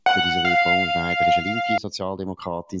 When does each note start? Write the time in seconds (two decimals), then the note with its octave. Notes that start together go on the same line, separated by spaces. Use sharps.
0.06 F#5
0.45 F5